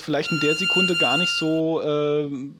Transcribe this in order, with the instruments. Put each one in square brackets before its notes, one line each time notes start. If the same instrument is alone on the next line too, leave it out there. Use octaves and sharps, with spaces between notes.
[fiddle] F6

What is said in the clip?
vielleicht in der Sekunde gar nicht so, äh,